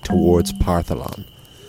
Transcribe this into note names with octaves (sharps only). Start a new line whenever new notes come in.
G3